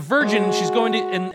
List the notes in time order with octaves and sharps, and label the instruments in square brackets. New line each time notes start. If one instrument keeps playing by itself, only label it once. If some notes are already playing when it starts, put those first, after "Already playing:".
[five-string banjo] G#3 [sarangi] F#4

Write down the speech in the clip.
virgin and she's going to and,